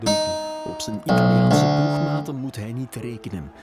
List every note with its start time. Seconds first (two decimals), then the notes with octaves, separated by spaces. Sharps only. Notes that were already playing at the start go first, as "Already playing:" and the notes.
0.07 D#4
1.09 B1
1.51 D2